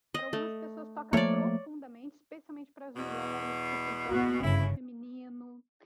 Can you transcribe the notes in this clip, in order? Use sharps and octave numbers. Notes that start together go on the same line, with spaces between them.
D#5
A3
F3 A3 A#3 C#5 D5
E2 B2
B3 F#4
G1 C#3 E4